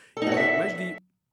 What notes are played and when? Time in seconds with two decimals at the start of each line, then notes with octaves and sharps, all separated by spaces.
0.17 A4
0.22 D#4
0.27 F#4
0.32 C#5
0.37 E5